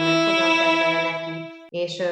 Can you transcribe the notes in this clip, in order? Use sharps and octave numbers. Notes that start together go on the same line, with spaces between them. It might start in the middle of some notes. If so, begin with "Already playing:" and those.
Already playing: E4